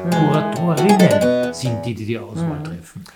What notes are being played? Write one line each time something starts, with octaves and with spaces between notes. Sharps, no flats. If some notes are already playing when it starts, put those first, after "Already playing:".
Already playing: F#2
G#3
E3
A2
A2 F#4
G#4
G#3 A4
D4
B2 B3
E2
E2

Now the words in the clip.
Kuratorinnen sind die, die die Auswahl treffen.